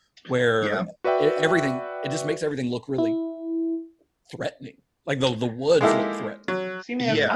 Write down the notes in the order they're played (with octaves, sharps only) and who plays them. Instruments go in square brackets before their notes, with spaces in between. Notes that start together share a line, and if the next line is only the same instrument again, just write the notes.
[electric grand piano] F#4 B4 D5 E5 G5
[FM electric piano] E4
[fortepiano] G#3 A#3 D#4 E4 G4 A4
F#3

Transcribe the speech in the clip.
where Yeah. it, everything it just makes everything look really threatening. Like the the woods look threatening. See, man, Yeah.